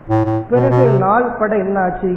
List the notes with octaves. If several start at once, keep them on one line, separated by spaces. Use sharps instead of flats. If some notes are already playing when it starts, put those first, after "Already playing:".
A2
A2
B2
B2
C3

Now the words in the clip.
பிறகு நாள் பட என்னாச்சு?